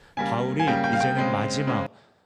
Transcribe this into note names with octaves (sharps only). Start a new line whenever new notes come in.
C#3 G3 A#3 G#5
G#5
C#3 G3 A#3 G5
G5
F5
G5
C#3 G#3 C4
C#3 G#3 C4